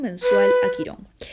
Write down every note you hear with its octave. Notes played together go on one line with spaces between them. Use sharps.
B4